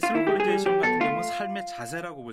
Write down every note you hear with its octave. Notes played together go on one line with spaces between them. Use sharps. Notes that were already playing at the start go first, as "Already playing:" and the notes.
F4
D#3 E4
G4
G2
G#4
G3
F#3 G4
B2 A4
A3 F4